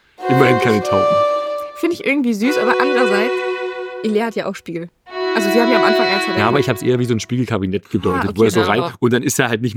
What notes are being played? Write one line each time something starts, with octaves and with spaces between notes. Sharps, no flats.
F#4 C5
D5
F#4 B4
E4 F#4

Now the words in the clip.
Immerhin Find ich- keine Tauten. Finde ich irgendwie süß, aber andererseits, Ilea hat ja auch Spiegel. Also sie haben ja am Anfang eins Ja, aber ich habe es eher wie so ein Spiegelkabinett gedeutet, Ah, wo er okay, so rein und dann ist er halt nicht